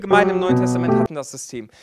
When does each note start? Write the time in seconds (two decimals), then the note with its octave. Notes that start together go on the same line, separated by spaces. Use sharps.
0.11 F#3 G4
0.49 B2
0.88 A3 G4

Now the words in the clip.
Gemeinden im Neuen Testament hatten das System.